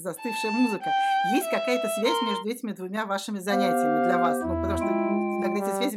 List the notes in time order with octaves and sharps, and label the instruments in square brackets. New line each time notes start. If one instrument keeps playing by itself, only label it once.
[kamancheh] A5
G5
E5
A#4 C6
[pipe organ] B3 G4 C5 [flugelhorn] F5
[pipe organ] E2 [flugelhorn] E4
[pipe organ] G#3 F4 G5
[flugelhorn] G3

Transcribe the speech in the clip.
застывшая музыка, есть какая-то связь между этими двумя вашими занятиями для вас? Ну, потому что иногда эти связи